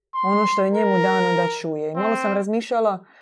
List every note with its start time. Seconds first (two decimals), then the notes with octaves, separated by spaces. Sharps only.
0.15 C6
0.73 A#4
1.96 C4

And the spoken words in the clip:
ono što je njemu dano da čuje. I malo sam razmišljala